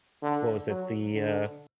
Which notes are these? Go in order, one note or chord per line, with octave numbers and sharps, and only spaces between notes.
D3
F#3
D3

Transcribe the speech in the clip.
what was it? The uh,